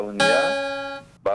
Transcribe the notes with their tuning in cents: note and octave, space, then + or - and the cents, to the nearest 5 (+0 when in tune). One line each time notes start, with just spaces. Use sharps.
C#4 +0 G#5 -30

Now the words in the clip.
unidad va